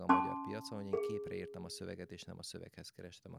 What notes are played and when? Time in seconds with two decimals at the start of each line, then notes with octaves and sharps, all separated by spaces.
0.09 C#4 A5 C6 D6
0.93 G#4